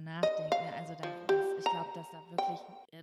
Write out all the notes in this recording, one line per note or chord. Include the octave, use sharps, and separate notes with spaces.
D#5
F5
F3
G4
A#5
G5